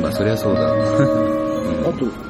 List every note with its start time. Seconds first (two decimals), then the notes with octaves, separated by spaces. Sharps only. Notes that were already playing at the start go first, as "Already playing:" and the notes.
Already playing: A#3 C#5
0.08 A2
0.15 D#5
0.30 A2
0.44 C#5
0.50 A#3
0.56 D#5
0.68 D#4 C#5
0.80 D#5
0.93 D#4 C#5
1.05 D#5
1.13 A#3 C#5
1.35 A#3
1.56 A3 C5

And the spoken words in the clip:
まあそりゃそうだ。うん。あと、